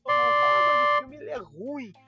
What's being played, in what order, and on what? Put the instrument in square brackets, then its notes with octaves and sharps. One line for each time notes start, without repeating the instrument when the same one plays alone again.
[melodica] D5 C6